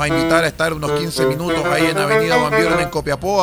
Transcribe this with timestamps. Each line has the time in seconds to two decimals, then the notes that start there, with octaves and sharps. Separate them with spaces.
0.10 E3
0.87 D3
1.17 C3
1.48 E3
1.64 F3
1.79 E3
1.95 G3
2.10 A3
2.31 B3
2.52 A3
2.66 E3
2.72 F3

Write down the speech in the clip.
a invitar a estar unos 15 minutos ahí en Avenida Van en Copiapó